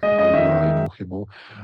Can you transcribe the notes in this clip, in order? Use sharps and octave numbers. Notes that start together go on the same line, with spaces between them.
G#3 D#5
C#4 D#5
D#3 E5
D#3
G#3